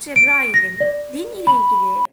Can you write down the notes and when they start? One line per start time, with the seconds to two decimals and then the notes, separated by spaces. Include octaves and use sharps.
0.16 D7
0.54 A#6
0.80 D5
1.47 B5